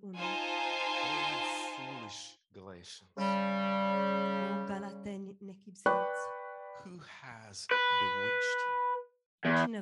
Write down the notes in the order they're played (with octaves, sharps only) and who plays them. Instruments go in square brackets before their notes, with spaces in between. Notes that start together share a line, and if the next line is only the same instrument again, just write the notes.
[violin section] D#4 F4 C5 G#5 A5
[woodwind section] C#3 G3
[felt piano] B4 D5 G5 B5 C#6 F#6
[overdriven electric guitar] B4
E2